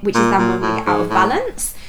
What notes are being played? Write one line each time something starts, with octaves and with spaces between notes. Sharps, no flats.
A#2
A#2
A2
G#2
A2